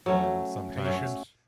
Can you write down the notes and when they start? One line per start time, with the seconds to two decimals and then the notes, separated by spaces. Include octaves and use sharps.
0.06 F#3 A3 C#4
0.85 F#3 A3 C#4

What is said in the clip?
and sometimes Patience.